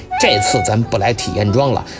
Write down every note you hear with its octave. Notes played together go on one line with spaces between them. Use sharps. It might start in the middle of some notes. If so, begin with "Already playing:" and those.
F#5
A5
F#5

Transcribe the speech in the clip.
这次咱不来体验装了，